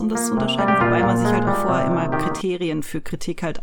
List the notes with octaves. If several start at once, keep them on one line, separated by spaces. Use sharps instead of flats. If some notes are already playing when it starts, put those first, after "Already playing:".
Already playing: F3
A#3
C3
G3
G4
A#2 F4
A#2
G#3
G3
C3
D#3
D#3 G4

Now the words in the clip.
um das zu unterscheiden, wobei man sich halt auch vorher immer Kriterien für Kritik halt